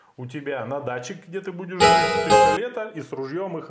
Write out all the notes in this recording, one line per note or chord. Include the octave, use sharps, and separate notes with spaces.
G#4 A#4 B4 E5
G#4 C5